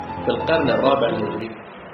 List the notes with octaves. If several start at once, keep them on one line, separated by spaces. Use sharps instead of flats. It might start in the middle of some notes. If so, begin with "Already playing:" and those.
Already playing: F1 G#5
A5
F2
G#5
F1 A5
A5
F2 F5
D5
C#3 B4
F3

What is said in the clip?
في القرن الرابع الهجري